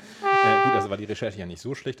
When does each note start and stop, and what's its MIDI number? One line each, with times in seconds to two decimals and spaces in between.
0.24 0.84 67